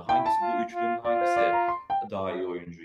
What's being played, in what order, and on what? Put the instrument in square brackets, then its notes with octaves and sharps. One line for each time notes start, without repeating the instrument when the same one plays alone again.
[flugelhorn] E4 [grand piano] G5
[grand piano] A5
[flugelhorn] F4
F4
[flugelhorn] F4 [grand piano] D5
[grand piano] C5
D5
A#5
C6
G5